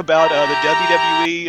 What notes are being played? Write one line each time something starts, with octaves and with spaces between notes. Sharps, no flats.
A3 E4 G4 G5 A#5